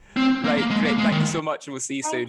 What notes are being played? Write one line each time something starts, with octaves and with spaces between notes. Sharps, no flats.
C4
A#3
A#3
G#3
A#3
G#3
D#3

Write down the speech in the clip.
Right, great. Thank you so much, and we'll see you Thank soon.